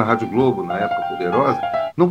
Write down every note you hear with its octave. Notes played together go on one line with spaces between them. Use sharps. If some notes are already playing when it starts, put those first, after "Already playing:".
G5
G5
F5
F5
F5
G5
G#5
G5
F5
E5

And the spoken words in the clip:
a Rádio Globo, na época poderosa, não